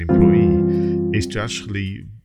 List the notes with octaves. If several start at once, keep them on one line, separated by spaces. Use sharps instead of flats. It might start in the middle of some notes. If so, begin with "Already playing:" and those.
F#2 E3 G3 C4 F4